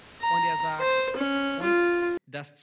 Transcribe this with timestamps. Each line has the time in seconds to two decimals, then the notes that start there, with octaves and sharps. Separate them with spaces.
0.21 A#5
0.80 C5
1.17 C#4
1.63 F4